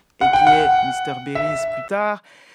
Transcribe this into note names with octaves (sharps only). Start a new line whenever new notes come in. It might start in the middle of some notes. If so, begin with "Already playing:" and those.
F#5
G5
F#5
E5